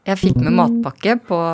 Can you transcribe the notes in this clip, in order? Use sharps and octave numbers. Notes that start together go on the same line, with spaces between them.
F#3
C3
B2
D#3
A#3